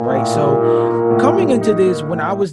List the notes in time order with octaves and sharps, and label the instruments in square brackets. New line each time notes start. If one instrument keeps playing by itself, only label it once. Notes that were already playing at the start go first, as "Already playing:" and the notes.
Already playing: [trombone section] A#2 [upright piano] A#3 D#4
[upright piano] A2
G3
D#4
A#3
A2
G3
D#4
A#3
A2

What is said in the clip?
right? So coming into this, when I was